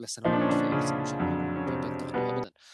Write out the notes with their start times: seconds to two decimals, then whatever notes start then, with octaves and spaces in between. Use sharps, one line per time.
0.24 A#2 F3 D#4
0.33 D4
0.41 C#4
0.49 D3 D4
0.72 C#3 C#4
1.19 F2 D3 F#3
1.56 C#4
1.67 C3 C4
2.14 B2 G3 B3